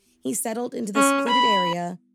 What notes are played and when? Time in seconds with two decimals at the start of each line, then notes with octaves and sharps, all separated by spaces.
0.96 C#4
1.28 B5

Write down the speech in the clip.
he settled into the secluded area,